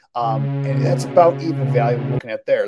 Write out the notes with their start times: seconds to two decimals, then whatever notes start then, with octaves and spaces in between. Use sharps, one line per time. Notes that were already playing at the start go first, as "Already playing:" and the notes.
0.19 C#3
0.63 B2
1.09 C#3
1.55 B2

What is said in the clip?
Um, that's about even value when looking at there.